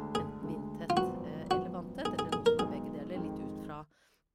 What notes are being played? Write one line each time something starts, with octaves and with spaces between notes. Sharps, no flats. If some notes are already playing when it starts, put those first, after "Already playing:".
Already playing: D2 D3 G#3 D4
G#4
D2 D3 G#3 D4
F4
G#1 F#2 F3 B3 F#4
G#1 F#2 F3 B3 F#4
B1 B2 G#3 D#4 G#4
G#4
G#4
A#4
B1 B2 G#3 D#4 G#4
F2 D#3 G#3